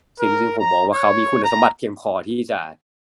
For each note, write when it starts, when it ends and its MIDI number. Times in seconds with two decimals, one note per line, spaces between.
0.19 0.57 70
0.58 0.85 82
0.94 1.43 73
1.43 1.67 82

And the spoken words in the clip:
ซึ่งซึ่งผมมองว่าเขามีคุณสมบัติเพียงพอที่จะ